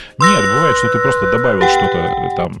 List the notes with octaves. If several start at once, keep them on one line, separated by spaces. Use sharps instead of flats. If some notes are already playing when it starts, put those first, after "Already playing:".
B4 C6 E6 A#6
G4 F#5 G5